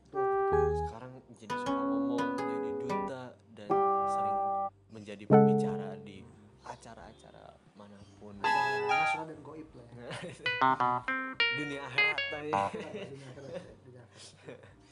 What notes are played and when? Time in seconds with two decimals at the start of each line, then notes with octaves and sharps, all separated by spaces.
0.16 G4
0.52 D#2 G#4 G#5
1.50 B3
1.66 C#4
2.18 B3
2.38 G#4
2.89 G3
3.70 G3 G4
5.30 C#3 G#3 A4 F#5
8.44 G#4 G#5 A5 B5 E7
8.89 D#5 G5 G#5 F6
10.46 B4
10.62 C3
10.80 B2
11.08 C4
11.40 A#4
11.98 G#4
12.18 C#5
12.53 G2